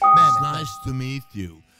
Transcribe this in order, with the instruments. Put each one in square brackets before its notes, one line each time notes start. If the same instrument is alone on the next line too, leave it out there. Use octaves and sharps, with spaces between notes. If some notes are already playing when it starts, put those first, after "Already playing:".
[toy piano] G5 D#6